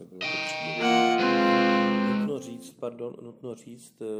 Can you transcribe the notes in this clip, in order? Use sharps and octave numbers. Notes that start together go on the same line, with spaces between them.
D#5 G5
A#3 F4 F#5
G#3 C4 B4